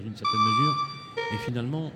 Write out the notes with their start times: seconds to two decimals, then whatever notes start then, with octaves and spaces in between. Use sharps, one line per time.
0.25 D6
1.17 A#4